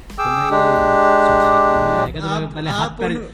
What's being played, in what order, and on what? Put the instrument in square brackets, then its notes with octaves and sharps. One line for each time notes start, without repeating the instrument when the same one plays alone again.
[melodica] G#4 G5 D6 E6
G#3 D4 G4